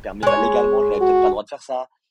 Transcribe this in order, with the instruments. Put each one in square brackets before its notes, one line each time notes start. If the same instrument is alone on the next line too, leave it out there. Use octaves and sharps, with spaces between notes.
[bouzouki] G#3 C#5
[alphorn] F#4